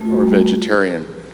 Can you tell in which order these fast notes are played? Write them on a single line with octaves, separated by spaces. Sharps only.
A3 F4 F#4 G3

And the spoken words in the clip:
or vegetarian.